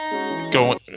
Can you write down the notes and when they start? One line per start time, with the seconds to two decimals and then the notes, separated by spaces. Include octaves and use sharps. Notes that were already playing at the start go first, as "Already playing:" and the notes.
Already playing: D#4
0.11 G#3 C#4 F#4
0.30 E3
0.52 G#3 C#4 F#4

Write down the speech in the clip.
going